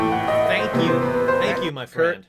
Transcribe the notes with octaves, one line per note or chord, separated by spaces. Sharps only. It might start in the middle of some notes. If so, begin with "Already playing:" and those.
Already playing: A2 E3 A3 G5
F#5
D#5
E5
C5
C3 E3 B3
C5
B4
B4
C5
B4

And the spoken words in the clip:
thank you, thank Th- you, my Kurt, friend.